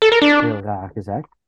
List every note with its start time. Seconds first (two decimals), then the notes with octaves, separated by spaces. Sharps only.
0.02 A4
0.12 A#4
0.22 D4